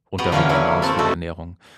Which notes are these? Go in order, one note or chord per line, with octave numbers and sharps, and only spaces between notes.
B3 F#4 G4 D#5 F#5 A#5
D3 E3 A#3 C#4 C#5
F#3 E4
A3 C4 A4
A3 D#4 F#4 A4